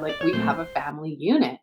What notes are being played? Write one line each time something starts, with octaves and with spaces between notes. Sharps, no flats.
D5
C#5
A#2 F#3 A3 C4 C5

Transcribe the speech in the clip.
Like we have a family unit.